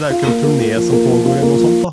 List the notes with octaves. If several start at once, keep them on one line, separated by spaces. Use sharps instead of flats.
F4
A#3
A#3
F4
F3
A#3
F3
F4
A#3
F3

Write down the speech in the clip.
Det er jo ikke en turné som pågår, eller noe sånt, da.